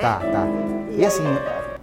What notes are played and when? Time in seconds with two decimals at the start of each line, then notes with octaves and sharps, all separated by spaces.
0.20 F#2 D#3 G#3 C4 E4 D5 E5
1.05 C#5 D#5
1.25 C5 D5
1.46 C#5 D#5